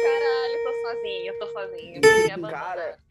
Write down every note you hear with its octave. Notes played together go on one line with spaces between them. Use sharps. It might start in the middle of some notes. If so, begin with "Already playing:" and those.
Already playing: A#4
A4